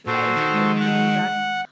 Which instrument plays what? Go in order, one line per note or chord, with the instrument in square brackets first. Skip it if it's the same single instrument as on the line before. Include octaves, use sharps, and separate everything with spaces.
[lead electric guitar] A#2 [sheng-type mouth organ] F#4 A4 C5
[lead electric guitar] D#3
[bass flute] G#3
[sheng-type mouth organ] F#5